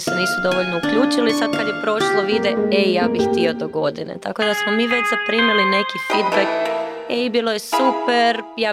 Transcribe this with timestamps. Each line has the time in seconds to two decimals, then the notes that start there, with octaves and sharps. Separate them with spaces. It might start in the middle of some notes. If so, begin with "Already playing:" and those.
0.07 F5
0.51 G#5
0.83 D4
1.29 C#6
1.53 F5
2.00 G4
2.32 A#3
2.57 G#3
3.01 A#3
3.19 G4
4.42 G#4
4.91 G#4
5.39 C5
6.10 G4 D#5 B5
6.32 E3 A3 E4
6.65 A#3
7.72 E4 G#4 F5 B5